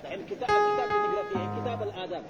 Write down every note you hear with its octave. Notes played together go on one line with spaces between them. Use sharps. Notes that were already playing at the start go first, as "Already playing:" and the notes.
G#4
G#4
G#2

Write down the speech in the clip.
يعني الكتاب الكتاب اللي نقرأ فيه كتاب الآداب.